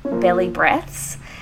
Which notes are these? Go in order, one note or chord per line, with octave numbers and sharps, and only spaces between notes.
C#4
F3 A#3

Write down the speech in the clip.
belly breaths